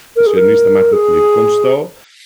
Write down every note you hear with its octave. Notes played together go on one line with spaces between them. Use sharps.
A#4
G#4
A#4
G#4